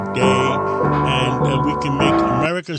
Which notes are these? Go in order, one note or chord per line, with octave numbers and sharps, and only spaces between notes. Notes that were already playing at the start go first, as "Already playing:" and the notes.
Already playing: G1 G2 G3
G1 G2 G3
D2 D3 B3
D2 D3 B3
A1 G2 E3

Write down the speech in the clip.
day. Yep and uh, we can make America